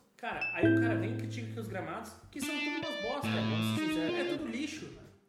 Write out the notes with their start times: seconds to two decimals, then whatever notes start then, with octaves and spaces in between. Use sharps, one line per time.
0.41 E7
0.63 A2 C4 E4 G6
2.43 D4
2.83 D5
3.23 A2
3.77 D#4
4.09 F4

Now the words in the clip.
cara, aí o cara vem e critica aqui os gramados, que são tudo umas bosta. É, vamos ser sinceros. É né? tudo lixo.